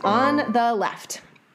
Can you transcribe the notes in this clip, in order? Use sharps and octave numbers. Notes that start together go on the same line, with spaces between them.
A#2 A3 D4 C5 C6
D5 D6
C5 C6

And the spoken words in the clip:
On the left,